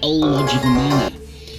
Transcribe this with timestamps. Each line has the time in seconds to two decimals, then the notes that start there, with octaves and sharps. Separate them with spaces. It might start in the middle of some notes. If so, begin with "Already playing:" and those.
0.22 A1
0.36 A#1 C6
0.47 C#4
0.63 A#5 C6
0.75 B2
0.90 F#2 F#3 G3 F4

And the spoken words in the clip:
old lodge of a manor.